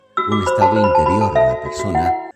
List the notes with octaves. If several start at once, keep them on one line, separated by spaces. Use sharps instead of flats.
F#4 E6
F#4 D6
C5 B5
F#4 A5
C5
B5
C5 A5
F#4 B5
A4 A5
A4 E5
F#4
F#4
F#4
E4 F#5
E4 F#5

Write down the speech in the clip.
un estado interior a la persona